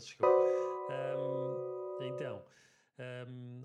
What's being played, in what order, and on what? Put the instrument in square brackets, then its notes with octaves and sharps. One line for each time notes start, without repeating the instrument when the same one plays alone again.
[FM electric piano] F#4 B4 C5 D5 B5 D#6